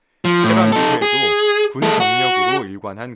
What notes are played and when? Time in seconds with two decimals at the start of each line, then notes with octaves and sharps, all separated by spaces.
0.25 F3
0.43 A2
0.72 D#4 A4
1.02 G#4
1.83 G#3 A4
2.00 F#4